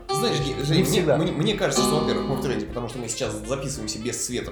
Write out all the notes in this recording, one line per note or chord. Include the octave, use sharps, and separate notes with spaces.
G4
G#3 B3 F#4 G4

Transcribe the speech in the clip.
Знаешь, не, не мне, всегда. мне- мне кажется, что, во-первых, мы в тренде, потому что мы сейчас записываемся без света